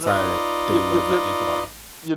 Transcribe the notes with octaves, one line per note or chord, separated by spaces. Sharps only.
D#4 F4 B4 D5 D#5